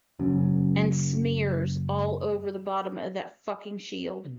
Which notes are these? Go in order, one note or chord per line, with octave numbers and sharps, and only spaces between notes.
F#1 F#2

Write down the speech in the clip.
and smears all over the bottom of that fucking shield.